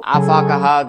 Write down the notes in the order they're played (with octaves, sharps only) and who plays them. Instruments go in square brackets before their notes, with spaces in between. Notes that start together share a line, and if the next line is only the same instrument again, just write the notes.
[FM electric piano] C#3 [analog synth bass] F#3 [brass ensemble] G#4 A4 G#5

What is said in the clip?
afakaha